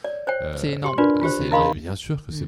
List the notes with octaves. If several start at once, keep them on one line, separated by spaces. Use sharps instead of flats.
C#5 D5
C5 C#5 G5
G4 C6
D4 F4 A#4 B4 D5
F4 G4 C5
E4 A#4 D#5 F5 B5 C6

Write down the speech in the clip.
Euh, C'est énorme. Non, c'est énorme. bien sûr que c'est Mm.